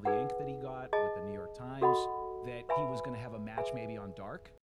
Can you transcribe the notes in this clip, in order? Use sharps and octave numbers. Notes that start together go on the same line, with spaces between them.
D#4 G#4 B4 F#5
G#4 D#5 A5
F#4 A4 D#5 F#5 B5
B4 E5 G#5 B5
G#4 B4 E5 G#5